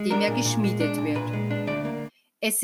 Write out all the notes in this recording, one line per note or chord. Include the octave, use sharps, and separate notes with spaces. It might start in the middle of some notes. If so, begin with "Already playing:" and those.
Already playing: G#3
D4 A#4
A#2
A#2
G#3
D4
A#2
A#2 B4
G#3
D4
D2 D5
A#3